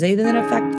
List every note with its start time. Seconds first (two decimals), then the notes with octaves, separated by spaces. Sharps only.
0.24 C#4
0.27 G#4
0.30 D#4